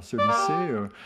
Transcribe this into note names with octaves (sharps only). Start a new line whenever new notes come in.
D5
A#3
G4